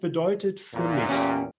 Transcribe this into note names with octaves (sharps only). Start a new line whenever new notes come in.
E2 A#2
C#4 G4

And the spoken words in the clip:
bedeutet für mich